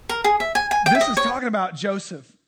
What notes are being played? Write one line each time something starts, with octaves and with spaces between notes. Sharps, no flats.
A#4
G#4
E5
G#5
G#5
G5
E5
D#5
C#5